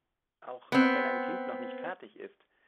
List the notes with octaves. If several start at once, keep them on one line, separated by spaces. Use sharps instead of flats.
B3 C4